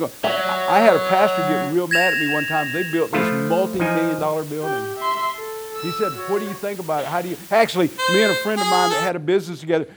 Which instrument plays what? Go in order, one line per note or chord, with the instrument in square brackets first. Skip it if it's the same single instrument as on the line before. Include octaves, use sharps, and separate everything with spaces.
[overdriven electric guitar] F#3 [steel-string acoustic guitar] E5
[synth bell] G#6 A#6 E7 F7
[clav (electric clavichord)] F3 A3 E4 F4 A4
F3 D#4 G#5
[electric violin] G4 G5
E5 C6
A4
E6
F#4 C#5
[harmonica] C5
G#4
A4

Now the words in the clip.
going. I, I had a pastor get real mad at me one time. They built this multi million dollar building. He said, What do you think about it? How do you actually me and a friend of mine that had a business together,